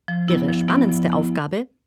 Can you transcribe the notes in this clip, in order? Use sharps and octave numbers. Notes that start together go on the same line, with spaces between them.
F3
B3 E4
F3
B3 E4
F3
B3 E4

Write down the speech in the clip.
Ihre spannendste Aufgabe?